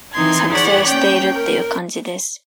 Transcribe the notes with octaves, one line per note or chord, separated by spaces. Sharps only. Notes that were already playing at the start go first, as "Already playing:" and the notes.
D#3 E3 C4 D#4 C6 G#6
G#4 C#5 D5 F#5 B5
A#3 C#4 G5 G6
A#4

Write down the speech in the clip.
作成しているっていう感じです。